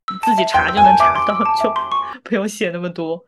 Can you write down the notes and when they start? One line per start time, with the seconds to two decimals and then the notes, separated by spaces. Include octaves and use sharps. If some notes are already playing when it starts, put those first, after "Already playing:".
0.08 E6
0.23 A5
0.38 E5
0.54 G5 C6
0.68 E6
0.77 G#5
0.84 A5
1.00 E5 D6
1.16 C6
1.30 E6
1.45 A5
1.61 E5
1.76 C6
1.92 C#6